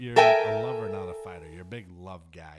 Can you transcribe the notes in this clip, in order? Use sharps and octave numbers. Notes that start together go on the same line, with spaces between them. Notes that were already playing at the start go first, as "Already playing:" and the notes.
A4 A#4 E5 G5 G#5